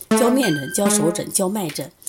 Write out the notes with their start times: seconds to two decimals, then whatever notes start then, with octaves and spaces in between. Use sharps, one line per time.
0.11 A3
0.43 G6
0.86 G#3